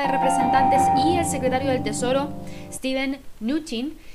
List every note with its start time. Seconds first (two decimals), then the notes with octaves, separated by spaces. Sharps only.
0.04 F3 G5 A#5
0.22 F3 F5 A5
0.40 G2 G5 A#5
0.57 G2 G5 A#5
0.75 F2 G5 A#5
0.93 D3
1.11 F2
1.29 F3
1.46 G2
1.64 D3
1.82 G2
1.99 F3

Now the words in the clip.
de Representantes y el secretario del Tesoro, Steven Mnuchin,